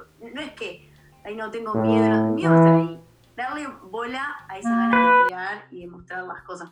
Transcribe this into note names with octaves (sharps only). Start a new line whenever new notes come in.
A2
E3
A#3
B4